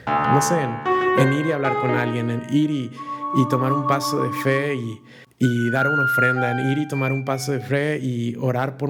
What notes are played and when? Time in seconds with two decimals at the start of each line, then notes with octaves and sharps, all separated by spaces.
0.07 D2
0.24 D2
0.86 F#4
1.01 F#4
1.17 C5
1.65 G#4
1.89 D#4
2.97 D4 C#6
5.43 F#6
5.75 F6
6.35 G5
6.93 D7
7.26 F#5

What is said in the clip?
no sé, en, ir y hablar con alguien, en ir y, tomar un paso de fe y, dar una ofrenda, en ir y tomar un paso de fe y orar por